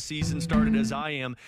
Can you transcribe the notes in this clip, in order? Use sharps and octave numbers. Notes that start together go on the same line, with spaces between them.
E3
A3 D#4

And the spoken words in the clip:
season started as I am.